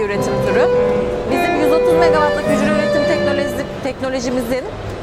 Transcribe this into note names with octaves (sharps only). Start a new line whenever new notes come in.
C3 D#3 G3 B3 C5
B4
D#2 D3 G#3 B3
D2 C3 G3 F4
B4
F2 D#3 G3
D5
D2 C3 D#3 G#3 B3 D#5
D5
G2 D3 F3 G#3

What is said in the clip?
üretim türü. Bizim 130 megawattlık hücre üretim teknoloji, teknolojimizin